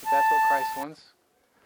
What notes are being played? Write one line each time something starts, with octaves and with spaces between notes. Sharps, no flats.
A5